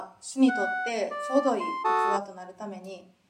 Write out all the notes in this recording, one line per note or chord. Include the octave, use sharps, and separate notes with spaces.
F#5
D5
C6
F#4 A4 A5 D#6